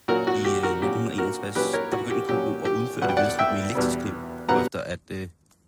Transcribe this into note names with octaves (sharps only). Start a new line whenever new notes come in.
A#2 F#3 C#4 F#4 A#4
F#4
G4
F#4 A#4
A#2 F#3 C#4 G4
F#4 A#4
A#2 F#3 C#4 G4 B4
A#4 C#5
F#4
G4
A#2 F#3 C#4 G4
G4
E2 B2 G3 B3 F#5
G5
D5 F#5
E5 G5
E2 B2 G3 B3
B2 G3 B3 F#5 A#5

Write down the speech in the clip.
i øh, 1961, der begyndte en kuro at udføre det hvide snit med elektrisk kniv, hvorefter at øh,